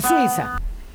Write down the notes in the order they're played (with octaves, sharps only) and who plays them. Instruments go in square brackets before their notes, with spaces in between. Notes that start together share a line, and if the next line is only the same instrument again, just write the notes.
[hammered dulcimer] B3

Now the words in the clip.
Suiza.